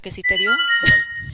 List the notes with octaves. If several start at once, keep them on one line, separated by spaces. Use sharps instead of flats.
B6
F#7
F6
F#7
A#6